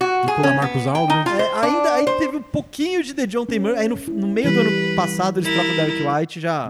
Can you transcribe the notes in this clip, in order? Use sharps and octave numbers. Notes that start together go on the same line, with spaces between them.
F#4
G#4
C#4
B3
G5
D#4
F4
C5
D4
C5
C#4
E4
E3 G3 B4
E4 A#4